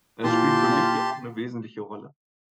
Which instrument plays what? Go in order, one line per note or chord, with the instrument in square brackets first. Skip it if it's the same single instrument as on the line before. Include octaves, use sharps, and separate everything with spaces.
[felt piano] A#2 E3 [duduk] F4 [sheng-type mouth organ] G4 A5 C6